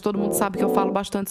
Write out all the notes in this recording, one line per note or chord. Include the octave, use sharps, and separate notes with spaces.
D#2 F3
F#3 A3 B3 C4 D4 A4